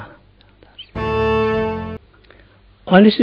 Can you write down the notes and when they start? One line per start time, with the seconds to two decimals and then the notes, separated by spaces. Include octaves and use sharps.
0.95 D2 A2 D3 A3
1.52 F1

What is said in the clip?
ana. Annesi